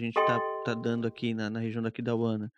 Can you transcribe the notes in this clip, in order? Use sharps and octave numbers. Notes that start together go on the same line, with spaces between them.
G4 A4 D#5 G5 C6